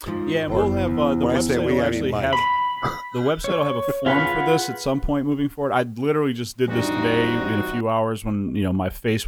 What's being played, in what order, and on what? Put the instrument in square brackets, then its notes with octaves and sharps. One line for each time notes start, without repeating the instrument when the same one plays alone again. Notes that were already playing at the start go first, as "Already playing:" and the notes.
[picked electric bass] G#2 F3
[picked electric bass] F#1 [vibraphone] B3 E4 C5
[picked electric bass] E2
[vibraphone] D5
[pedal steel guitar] B5
C#5
F4 G#4 B4 F#5
[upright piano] A1 F2 [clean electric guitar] G3 D4 [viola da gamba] C4 D#4 [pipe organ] F#4